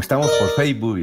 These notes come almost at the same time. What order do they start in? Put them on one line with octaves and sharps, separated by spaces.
A#4 D#5 D5